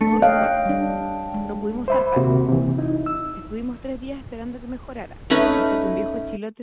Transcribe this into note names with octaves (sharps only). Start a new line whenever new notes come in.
A3 D4
C#5 D#5 F5 G5 F#6
G3 D4
G#3
C5 E5 B5
D#2 C3 A#3 F#4
C3 E3
D#4 E4
E6
A3 C#4 D#4 B4